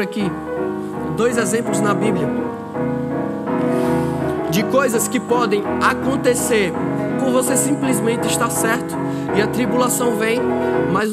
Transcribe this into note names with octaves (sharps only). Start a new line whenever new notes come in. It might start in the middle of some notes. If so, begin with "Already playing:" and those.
Already playing: G#4 B4
D#2 D#3
B4
G#2 D#3 F#4 A#4
E2 D#3
C#2 B2
C#2 C#3 E3 E4 G#4
D#4 F#4
E2 B2 A#3 C#4
G#3 B3
G#2 D#3 A#3
E2 C#3 E3 G#3 B3
G#2 E3 A#3 C#4
F#2 C#3 E3 B3 D#4
B3 D#4
E4
D#4 F#4
E2 C#3 E3
E4
D#2 D#3 D#4 F#4
E4 G#4
G#2 D#3 D#4 F#4
G#2 D#3
F#2 D#4 F#4
D#3
E2 B2 G#3 B3
D#2 C#3 E3
E2 D#3 G#3 B3
F#2 C#3 E3 A#3
G#3
G#3
G#2 E3 G#3 B3
D#4 F#4
C#2 C#3 E3 G#4 B4
F#2 C#3 E3
A#4
D#2 C#3 E3 E4 G#4
F#2 E3 E4 G#4
F#2 C#3 E3
D#2 C#3 E3 F#4 A#4
C#2 C#3 E3
F#2 E3 G#4 B4
B4
E2 B2 F#4 A#4
E4 G#4
B4
F#4 A#4
E2 C#3 E3 G#4 B4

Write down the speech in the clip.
aqui. Dois exemplos na Bíblia. De coisas que podem acontecer por você simplesmente estar certo e a tribulação vem, mas